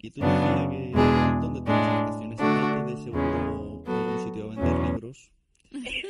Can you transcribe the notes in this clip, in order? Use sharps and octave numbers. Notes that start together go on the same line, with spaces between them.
F#2 C#3 F#3 B3 D4
E2 B2 G#3 D4 G#4
A2 G#3 D4
D3 A3 D4 F#4
E2 C#3 G#3 C#4
F#3 B3 F#4 A4
E2 B2 F#3 C#4